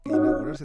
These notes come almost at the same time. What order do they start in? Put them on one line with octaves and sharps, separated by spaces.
C#4 D#4 F#4